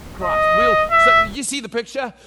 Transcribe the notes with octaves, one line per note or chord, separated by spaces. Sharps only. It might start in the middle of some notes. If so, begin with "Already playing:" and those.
D#5
E5